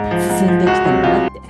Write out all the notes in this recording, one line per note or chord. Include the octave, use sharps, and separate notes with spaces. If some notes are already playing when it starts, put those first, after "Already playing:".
Already playing: G#2
F3
G#2
F3
C#2 F#4
C3 F#3
C#2 F4